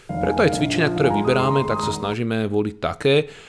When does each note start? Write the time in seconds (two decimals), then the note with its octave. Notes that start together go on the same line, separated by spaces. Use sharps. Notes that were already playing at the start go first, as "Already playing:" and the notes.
0.09 F1 F5
0.24 G#5
0.31 D#3
0.37 F5
0.53 A#1
0.75 F3
0.96 G#1 F5
1.04 G#5
1.10 A#5
1.18 G#3
1.25 D#6
1.39 G#1 C6
1.50 A#5
1.60 G#3 C6
1.72 D#6
1.82 G#1 A#5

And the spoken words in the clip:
Preto aj cvičenia, ktoré vyberáme, tak sa snažíme voliť také,